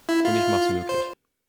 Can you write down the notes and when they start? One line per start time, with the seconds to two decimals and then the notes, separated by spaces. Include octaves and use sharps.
0.09 E4
0.25 F4
0.89 C5